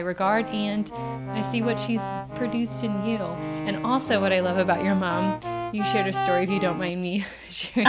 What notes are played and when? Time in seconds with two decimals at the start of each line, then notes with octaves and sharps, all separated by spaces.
0.21 D#3 C4
0.91 C3 A#3
1.26 G3
1.61 G#3
1.96 G3
2.30 D#3 G#3
2.65 C3 G#3
3.35 D#3
4.05 G2 G#3
4.40 G2 A#3
4.75 D4
5.09 A#2 D#4
5.44 A#2 F4
5.79 C3 G4
6.14 G4
6.49 D#3 G#4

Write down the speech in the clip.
regard. And I see what she's produced in you. And also, what I love about your mom, you shared a story, if you don't mind me sharing.